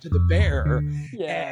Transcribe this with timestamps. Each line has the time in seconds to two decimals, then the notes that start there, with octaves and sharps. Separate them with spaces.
0.12 F2
0.39 D2
0.66 D3